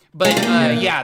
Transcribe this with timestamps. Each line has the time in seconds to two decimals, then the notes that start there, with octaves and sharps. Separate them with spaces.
0.25 G#3
0.31 F4
0.37 G3
0.43 A#3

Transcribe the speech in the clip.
But uh, yeah. Yeah.